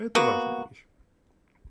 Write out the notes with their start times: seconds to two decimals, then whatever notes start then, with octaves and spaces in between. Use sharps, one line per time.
0.15 A#3 B3 F#4